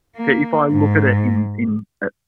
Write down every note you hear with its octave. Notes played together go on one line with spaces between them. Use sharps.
A#3
G#2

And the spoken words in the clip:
so if I look at it in in a,